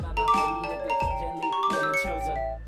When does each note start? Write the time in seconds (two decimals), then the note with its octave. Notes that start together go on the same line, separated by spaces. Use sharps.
0.17 A4 A#5
0.28 D6
0.33 G5 A5
0.48 A4 A5
0.64 D5 A5
0.80 C#5
0.90 A#5
0.95 C#5
1.00 A5
1.11 G5
1.26 G5
1.42 G4 A#5
1.53 C#6
1.58 G4
1.63 D6
1.73 C#5 G6
1.83 E6
1.88 C#5
1.94 C#7
2.05 G5
2.21 G5
2.36 E5